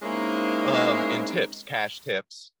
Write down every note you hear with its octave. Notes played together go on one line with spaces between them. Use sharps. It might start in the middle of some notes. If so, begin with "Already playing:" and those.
G#3 A#3 C4 C#4 D#4 E4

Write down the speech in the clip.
um, in tips, cash tips.